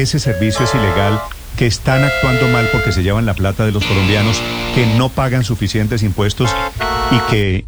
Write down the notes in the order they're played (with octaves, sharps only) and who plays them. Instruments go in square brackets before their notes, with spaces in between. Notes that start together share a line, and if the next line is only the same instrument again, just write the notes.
[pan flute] C#5
[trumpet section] A4 [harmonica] D5 E5 F5 [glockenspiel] G#5 C6
[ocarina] C5 [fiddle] E5 [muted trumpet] F5
[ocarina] A4
[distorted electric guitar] A#2 D4
[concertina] C#4 A4 C5 F5
A3 A#3 F#4 E5 F#6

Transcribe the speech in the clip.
ese servicio es ilegal, que están actuando mal porque se llevan la plata de los colombianos, que no pagan suficientes impuestos y que